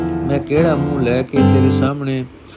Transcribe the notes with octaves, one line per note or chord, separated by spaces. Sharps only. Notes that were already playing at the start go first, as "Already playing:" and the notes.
Already playing: E2 D3 F3 E4
E2 D3 F3
G2 D3 G3 C4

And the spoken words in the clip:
ਮੈਂ ਕਿਹੜਾ ਮੂੰਹ ਲੈ ਕੇ ਤੇਰੇ ਸਾਹਮਣੇ